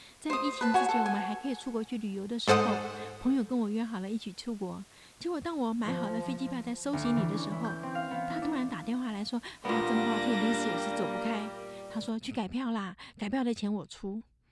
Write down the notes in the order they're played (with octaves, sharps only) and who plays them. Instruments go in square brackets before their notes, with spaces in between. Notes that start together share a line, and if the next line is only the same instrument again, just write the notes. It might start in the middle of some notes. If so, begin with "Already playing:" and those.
[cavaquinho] C5 D#6
B4 A5
F#4 C#5 G#5
A4
G#5
[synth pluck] G#2 A4 C5 F#5 D#6
[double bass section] F3
[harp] D2
D6
E3
C#4
E4
G6
C4
F5
B3
E4
D4
[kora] A#2 B3 [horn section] G3 [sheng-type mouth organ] A#3 [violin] D4 A#6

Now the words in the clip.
在疫情之前，我们还可以出国去旅游的时候，朋友跟我约好了一起出国。结果当我买好了飞机票，在收行李的时候，他突然打电话来说：“哎呀，真抱歉，临时有事走不开。”他说：“去改票啦，改票的钱我出。”